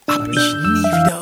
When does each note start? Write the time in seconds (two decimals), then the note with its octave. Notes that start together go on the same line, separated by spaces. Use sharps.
0.08 D4 E6
0.37 D4 G6
0.65 F2 E6
0.84 E5
0.93 E3 F5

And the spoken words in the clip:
hab ich nie wieder